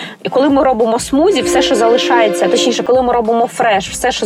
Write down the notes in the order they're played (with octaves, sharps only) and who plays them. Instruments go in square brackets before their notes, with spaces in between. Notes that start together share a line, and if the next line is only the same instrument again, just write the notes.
[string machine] D4 F4 C5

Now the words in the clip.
І коли ми робимо смузі, все, що залишається, точніше, коли ми робимо фреш, все, що